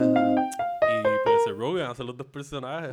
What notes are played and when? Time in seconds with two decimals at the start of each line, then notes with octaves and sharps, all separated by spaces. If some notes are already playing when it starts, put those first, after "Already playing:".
Already playing: C4 D#4 C5 D#5
0.16 F5
0.37 G5
0.59 F5
0.82 D#5
1.05 C5
1.26 A#4